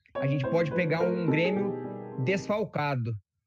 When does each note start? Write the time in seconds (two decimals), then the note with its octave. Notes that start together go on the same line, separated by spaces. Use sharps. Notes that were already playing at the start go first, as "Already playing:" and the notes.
0.15 C4 C#5
0.44 A2 C5
0.71 F3 B4
1.00 A3 A#4
1.28 D#4 A4
1.45 G#4
1.55 B2 G4
1.84 G3
2.12 C4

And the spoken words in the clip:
a gente pode pegar um Grêmio desfalcado.